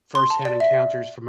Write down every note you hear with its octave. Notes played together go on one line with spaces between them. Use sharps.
C6
A5
D5
E5